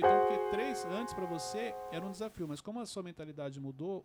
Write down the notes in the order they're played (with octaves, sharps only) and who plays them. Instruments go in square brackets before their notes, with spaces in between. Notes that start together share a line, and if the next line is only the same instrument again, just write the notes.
[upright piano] F#4 G#4 C5 F#5 G#5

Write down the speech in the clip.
Então, porque três antes para você era um desafio, mas como a sua mentalidade mudou,